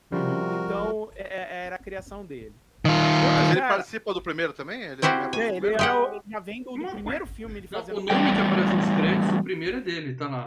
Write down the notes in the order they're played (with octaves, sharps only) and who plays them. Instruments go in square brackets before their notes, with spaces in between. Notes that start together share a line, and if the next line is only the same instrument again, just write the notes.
[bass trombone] C3 [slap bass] F3 [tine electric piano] G3 F4 [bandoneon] F#4 A#4
[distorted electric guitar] D#3 F4
[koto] C4 E4 F#4 G4 C5
G#5
G#3 G4 F#5
[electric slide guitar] E2 A2 C3 F#3 G3 G5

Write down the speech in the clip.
Uhum. Então, é- é- era a criação dele. Outro Mas ele cara- participa do primeiro também? Ele também é voz do É, ele, primeiro? era o, ele já vem do, do Não, primeiro filme. Ele Não, fazendo o nome que aparece nos créditos, o primeiro é dele, tá lá.